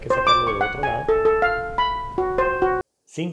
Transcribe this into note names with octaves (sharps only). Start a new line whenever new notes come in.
C5
D6
C#6
F#5
G#5
A4
A4
F5
B5
F#4
C5
F#4